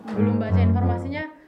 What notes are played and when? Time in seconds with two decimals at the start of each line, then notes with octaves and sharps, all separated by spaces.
0.15 G#2
0.49 F#2
0.81 F2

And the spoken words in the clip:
belum baca informasinya